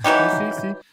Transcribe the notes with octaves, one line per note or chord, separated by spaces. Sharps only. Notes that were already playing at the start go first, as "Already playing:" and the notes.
E3 F#3 D#4 G4